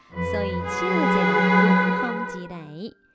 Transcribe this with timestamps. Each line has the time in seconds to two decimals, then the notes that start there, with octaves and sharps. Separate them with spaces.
0.11 F2 B4
0.63 F#3 G#4 B4